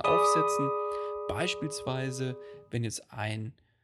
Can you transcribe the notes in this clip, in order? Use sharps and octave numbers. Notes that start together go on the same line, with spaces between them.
G#4 D5 B5 D#6